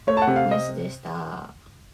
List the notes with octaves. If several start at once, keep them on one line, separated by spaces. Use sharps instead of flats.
A3 C#5
A5
F#5
C3
F5
C3
D#5